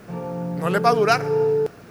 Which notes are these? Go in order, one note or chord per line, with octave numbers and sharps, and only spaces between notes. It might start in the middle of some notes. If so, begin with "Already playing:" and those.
C3 F3 A#3 D4 A#4
D3 G3 D4
A#2 G3 A#3 A#4
A4
A#4
A4